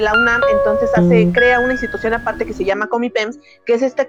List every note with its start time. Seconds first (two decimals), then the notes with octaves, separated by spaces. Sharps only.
0.14 F6
0.42 C#5
0.97 F3
1.38 G#6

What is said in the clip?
la UNAM entonces hace, crea una institución aparte que se llama Comipems, que es este